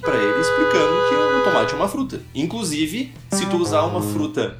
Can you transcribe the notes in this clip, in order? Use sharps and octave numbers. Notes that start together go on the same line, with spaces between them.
G#4 B4
G3
G#2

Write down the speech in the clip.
pra ele explicando que o tomate é uma fruta. Inclusive, se tu usar uma fruta